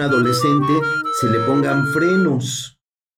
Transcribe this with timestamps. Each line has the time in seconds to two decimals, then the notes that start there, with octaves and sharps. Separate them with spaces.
0.08 E4 F6
0.23 B4 E6
0.40 D#4 D6
0.56 G4
0.61 C#6
0.72 A#4
0.82 F6
0.87 D#4
1.03 A#4 E6
1.19 C#5
1.35 A#4
1.50 F4
1.67 E4 F6
1.83 A4
1.99 A4
2.14 A4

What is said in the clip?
adolescente, se le pongan frenos?